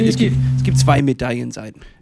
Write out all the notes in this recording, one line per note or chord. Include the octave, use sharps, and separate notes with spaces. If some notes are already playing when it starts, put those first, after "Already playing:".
Already playing: C3 G3 B3
C2
C3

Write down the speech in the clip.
Es gibt, es gibt zwei Medaillenseiten.